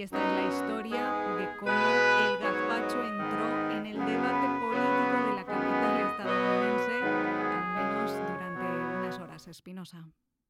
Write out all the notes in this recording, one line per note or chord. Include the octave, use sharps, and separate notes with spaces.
F#2 F#3 B3 D#4
F#4
G#2 G#3 B3 G#4
B2 G#3 B3 B4
G#2 F#3 B3 C#5
D#5
G#2 D#3 B3
F#2 C#3 F#3 B3
B4
C#3 F#3 B3
F#2 D#3 G#3 B3
D#5
B2 F#3 B3 D#5
B4
G#2 D#3 F#3 B3
G#4
F#2 C#3 G#3
C#5
B2 F#3 B3